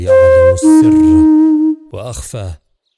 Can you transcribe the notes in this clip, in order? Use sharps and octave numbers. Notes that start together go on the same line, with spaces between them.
C5
D#4
D#4